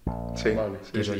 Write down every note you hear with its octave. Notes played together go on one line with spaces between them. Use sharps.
A#1